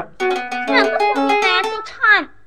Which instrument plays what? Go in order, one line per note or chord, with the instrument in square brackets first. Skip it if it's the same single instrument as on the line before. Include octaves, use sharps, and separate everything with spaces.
[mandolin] B3 [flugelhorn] F#4
[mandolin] C#4
B3
B3
[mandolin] A3 [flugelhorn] C#4
[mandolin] B3
G#4
[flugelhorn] C#4 [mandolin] A4
[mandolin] G#4
A4
A4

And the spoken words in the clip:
两个说明呢都唱，